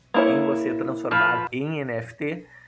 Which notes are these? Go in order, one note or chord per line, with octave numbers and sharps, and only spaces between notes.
A#3 E4 C#5
F3 B4